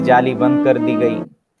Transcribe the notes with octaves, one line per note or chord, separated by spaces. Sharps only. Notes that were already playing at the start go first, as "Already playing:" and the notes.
Already playing: E3 G3 C4
D4
F3 A3 C#4 D#4